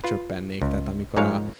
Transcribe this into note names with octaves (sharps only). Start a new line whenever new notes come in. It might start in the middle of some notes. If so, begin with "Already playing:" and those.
F4 B4
C#2
G#2 F3 G#3 A#4 C#5 F5